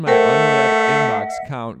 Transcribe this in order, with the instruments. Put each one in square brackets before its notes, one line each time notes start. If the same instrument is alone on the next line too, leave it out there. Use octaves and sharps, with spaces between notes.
[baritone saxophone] A3 [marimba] A#4 C5 G5 [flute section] D#5 E5 F#5